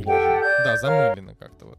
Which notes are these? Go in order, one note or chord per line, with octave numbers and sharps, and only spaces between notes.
G4 A4 F#5 G5
D5 G6
A#4 C#5 F5 F6